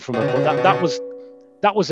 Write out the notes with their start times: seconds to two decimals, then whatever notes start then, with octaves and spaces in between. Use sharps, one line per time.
0.14 B2
0.21 C#3
0.28 B2
0.36 C#3
0.44 B2
0.50 C#3
0.57 B2
0.65 C#3
0.72 B2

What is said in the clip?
from it. But that that was that was